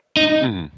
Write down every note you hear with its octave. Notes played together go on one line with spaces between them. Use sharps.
D#4